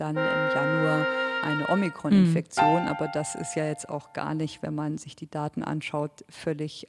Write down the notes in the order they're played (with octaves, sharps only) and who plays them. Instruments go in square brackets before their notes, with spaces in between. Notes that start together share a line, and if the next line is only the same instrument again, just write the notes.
[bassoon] C4 [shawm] A#4
[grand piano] F5 G5 A5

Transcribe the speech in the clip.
dann im Januar eine Omikron-Infektion. Mhm. Aber das ist ja jetzt auch gar nicht, wenn man sich die Daten anschaut, völlig